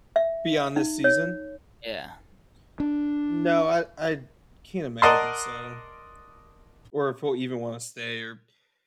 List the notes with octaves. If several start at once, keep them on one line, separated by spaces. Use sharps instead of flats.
E5
D#4
C#5
D4
A#4 D5 D#5 F#5 A5 C6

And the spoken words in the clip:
Beyond this season, Yeah. No, I I can't imagine so. Or if he'll even want to stay, or